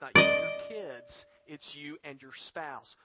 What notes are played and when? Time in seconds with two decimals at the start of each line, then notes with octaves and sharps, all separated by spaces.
0.15 D5 D#5